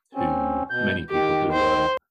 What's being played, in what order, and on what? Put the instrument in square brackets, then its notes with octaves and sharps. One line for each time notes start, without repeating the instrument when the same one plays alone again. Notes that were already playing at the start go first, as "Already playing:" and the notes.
[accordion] C4 C#4
B2 G6
[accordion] D#3 [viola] G4
[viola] C5